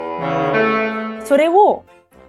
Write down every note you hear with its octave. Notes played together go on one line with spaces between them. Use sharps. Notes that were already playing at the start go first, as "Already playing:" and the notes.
Already playing: E2
C#3
A3